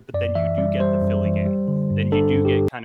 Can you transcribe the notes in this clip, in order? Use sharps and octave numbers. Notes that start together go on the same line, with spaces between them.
F#2 D5
E3 E5
G3 D5
G3 C5
F#2
E3
G3
D3
G2
D4 A4
G2
G4